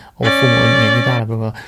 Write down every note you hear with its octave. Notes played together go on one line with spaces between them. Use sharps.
C#4 D5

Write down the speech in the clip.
我父母年纪大了，不不